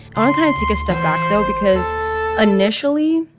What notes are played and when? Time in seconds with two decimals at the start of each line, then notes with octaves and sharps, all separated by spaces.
0.16 C#3 C6
0.57 D2
0.89 E3 C5
1.34 A1
1.73 D#2 A4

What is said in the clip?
I want to kind of take a step back though, because initially